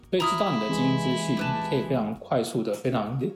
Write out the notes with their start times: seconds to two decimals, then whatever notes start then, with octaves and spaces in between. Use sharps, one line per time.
0.20 E4 A#5 D#6 F6
0.69 E3 G#3
1.37 G4 B4 A5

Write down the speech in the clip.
所以知道你的基因资讯，你可以非常快速的、非常